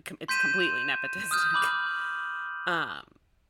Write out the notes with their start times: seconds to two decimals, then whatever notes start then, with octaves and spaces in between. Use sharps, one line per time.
0.28 C6 G6 B6 D#7 E7
1.31 D#6 F6 G6
1.54 B5 D6 F#7